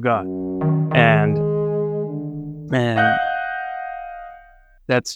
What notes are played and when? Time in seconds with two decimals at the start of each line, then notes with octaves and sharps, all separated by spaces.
0.12 F#2
0.61 D#3
0.91 D#3 G#3
2.06 D3
2.96 D#5 F5 F#5 F#6 G6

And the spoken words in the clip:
God. And and that's